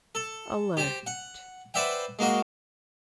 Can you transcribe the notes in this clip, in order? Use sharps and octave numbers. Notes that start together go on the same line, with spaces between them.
A4
G4 C5 G5
F#5
B4 C5 D5 E5 F#5 G5
G#3 A#3 F#4 D#5